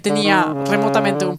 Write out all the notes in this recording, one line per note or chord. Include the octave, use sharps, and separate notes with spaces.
D3
D#3
C#3
D3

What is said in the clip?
tenía remotamente un